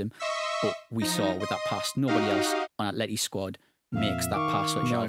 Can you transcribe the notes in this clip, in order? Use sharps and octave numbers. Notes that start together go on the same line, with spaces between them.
D#5 E5 C6 C#6 E6 B6
F3 D#4 A#6
D#5 C6 D#6
D#4 F#4 G4 D#5 F5
F2 A#2 E5 F5
D#3 F5 C#6 D6